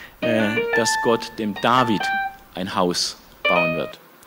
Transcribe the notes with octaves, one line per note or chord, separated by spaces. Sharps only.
D#4
D4
A#4
A5
A#5
A5
G5
D5
D#5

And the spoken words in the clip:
äh, dass Gott dem David ein Haus bauen wird.